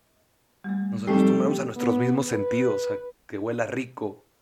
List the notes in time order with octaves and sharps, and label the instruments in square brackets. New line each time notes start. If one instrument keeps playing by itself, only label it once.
[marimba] G3 A3
[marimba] F3 C4 D#4 [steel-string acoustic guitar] G3 A3 G4
[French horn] B3
B4